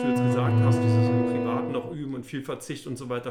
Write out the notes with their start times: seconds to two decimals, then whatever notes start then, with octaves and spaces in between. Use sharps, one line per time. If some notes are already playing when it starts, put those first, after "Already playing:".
Already playing: B3
0.15 B2
0.30 A#2
0.45 A2 B3
0.65 A#2
0.76 A2
1.06 A#2